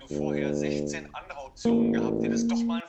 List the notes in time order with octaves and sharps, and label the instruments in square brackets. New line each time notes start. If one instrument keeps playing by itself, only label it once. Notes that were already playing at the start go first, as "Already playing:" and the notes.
[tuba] D2
[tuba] A1 [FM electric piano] A#3